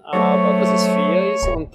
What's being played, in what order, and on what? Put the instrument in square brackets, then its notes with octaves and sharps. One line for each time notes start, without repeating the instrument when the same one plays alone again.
[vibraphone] F#3 C5 C#6 [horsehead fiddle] A3 [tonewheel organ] C#5